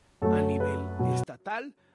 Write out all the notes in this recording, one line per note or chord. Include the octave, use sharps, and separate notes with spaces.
F#2 F#3 A3 A4
B4
B2 F#3